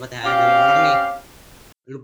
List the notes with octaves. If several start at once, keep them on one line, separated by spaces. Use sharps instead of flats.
C4 C#4 G4 F5